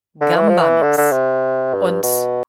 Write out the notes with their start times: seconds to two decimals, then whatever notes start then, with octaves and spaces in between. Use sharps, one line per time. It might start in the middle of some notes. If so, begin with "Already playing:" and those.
0.21 D3
0.36 E3
0.49 F3
0.60 E3
0.82 D3
0.98 D3
1.12 C3
1.74 G2
2.03 B2